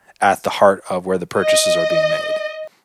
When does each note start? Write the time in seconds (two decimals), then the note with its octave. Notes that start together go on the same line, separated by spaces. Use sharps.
1.40 D#5